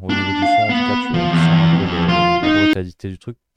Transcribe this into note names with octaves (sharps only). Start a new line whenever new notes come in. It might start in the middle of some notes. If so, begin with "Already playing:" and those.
D4
F5
B3
F3
E2
F2
F4
D#4